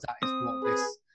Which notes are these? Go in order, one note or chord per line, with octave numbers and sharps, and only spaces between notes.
C4 D#6
G#4 B4